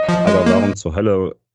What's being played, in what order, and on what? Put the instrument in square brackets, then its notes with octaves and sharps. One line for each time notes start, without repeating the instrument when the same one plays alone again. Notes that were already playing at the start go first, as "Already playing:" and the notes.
Already playing: [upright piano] D#5
[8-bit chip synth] F3
G#3
A#3